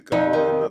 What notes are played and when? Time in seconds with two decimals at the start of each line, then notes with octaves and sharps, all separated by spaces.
0.12 F2 D#4
0.33 D#3